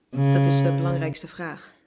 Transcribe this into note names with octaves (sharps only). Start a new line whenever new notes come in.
C#3